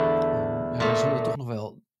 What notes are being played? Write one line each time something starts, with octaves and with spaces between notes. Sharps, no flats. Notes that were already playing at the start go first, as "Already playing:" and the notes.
Already playing: E2 D3 A3 D4 E4
A#2 A3